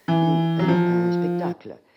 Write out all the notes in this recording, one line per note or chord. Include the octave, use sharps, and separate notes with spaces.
E3
F#3
F3